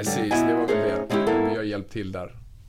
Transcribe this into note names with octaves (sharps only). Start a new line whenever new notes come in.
D3 G3
B3 E4 F#4 D#5 E5 G#5
A3 C#4 D#4 G#4 C5
G3 G#3 C#4 D#4 E4 G4
A#3 B3 E4 A4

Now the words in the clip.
Precis, det var väl det. Vi har hjälpt till där.